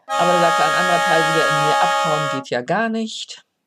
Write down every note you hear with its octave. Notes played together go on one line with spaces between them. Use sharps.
C#4 D#5 G#5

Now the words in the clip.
Aber da sagte ein anderer Teil wieder in mir, abhauen geht ja gar nicht.